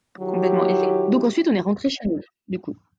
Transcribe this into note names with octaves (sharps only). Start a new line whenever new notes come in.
D#3 F#3 E4 G4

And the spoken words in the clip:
Complètement. Donc ensuite, on est rentré chez nous, du coup.